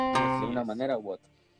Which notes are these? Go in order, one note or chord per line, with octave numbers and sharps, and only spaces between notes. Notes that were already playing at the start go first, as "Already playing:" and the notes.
Already playing: C4
C3